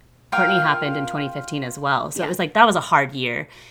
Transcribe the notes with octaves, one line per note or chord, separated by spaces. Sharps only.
F4 A#4 F5 G5